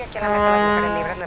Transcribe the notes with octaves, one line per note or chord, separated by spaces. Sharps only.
G#3